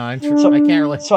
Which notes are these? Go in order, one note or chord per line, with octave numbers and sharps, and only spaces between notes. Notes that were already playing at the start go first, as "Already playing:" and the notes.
D4